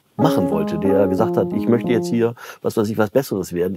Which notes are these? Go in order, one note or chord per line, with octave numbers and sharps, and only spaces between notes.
C#4 G#4
G#3
C#4 G#4
F3
G#3 D#4
F3